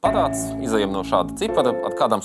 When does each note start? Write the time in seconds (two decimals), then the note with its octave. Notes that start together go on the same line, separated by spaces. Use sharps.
0.05 A1 C#4 E5
1.48 F4 A4 C5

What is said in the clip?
parāds, izējām no šāda cipara, ar kādām